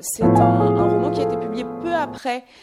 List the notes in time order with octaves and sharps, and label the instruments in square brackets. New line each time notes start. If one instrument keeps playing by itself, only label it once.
[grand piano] A2 F3 B3
G#5
F5
G#4
F4
A4